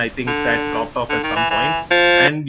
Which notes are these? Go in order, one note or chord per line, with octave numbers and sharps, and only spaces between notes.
D3
D3
D#3
E3
E3
F3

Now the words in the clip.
i think that dropped off at some point. and